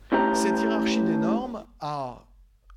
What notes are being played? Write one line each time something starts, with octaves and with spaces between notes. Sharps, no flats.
A2 C#4 G4 A#5